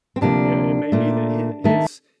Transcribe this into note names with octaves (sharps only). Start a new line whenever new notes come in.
C4
D2 C3 F3 A#3 D4
A#2 A3
D#3 A3